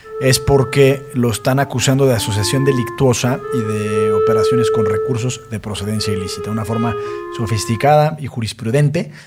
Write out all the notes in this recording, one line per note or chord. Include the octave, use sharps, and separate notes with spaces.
A4
G#4
D4
C4
D4
F4
G#4
A4
A4
G#4
A4
G#4
A4
G#4
G#4
G#4
F4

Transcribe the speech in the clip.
es porque lo están acusando de asociación delictuosa y de operaciones con recursos de procedencia ilícita. Una forma sofisticada y jurisprudente